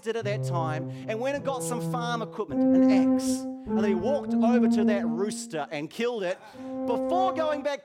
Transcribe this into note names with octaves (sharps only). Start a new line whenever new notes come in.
C3
E3
C4
A3
A#3
C4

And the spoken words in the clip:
did at that time, and went and got some farm equipment, an axe, and then he walked over to that rooster and killed it before going back